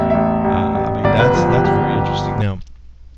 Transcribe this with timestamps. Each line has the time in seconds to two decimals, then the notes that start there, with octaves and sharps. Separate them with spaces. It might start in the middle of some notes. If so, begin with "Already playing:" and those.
Already playing: A1 E2 E5
0.10 A1 E5
0.44 A1
0.74 A1
1.04 G1 D5
1.20 B4
1.35 F3 B4
1.50 G4
1.64 G1 G4
1.95 G1